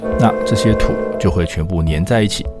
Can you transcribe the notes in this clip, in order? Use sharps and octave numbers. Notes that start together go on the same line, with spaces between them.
B2 D3 D#3 G#3 A3 C5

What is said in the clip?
那这些土就会全部粘在一起。